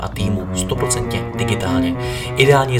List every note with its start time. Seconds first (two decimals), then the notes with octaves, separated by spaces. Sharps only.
0.16 F#2
0.46 F#2
0.75 B2
1.05 A#2
1.35 A#2
1.65 C3
1.95 B2
2.25 B2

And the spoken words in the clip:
a týmu 100% digitálně. Ideální